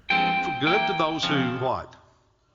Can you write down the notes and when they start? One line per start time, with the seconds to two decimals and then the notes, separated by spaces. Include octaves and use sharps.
0.10 G2 F3 G#3 C4 G5
0.66 E3 A#3 E4 G5
1.23 F2 C#3 F3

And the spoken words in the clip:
for good to those who what?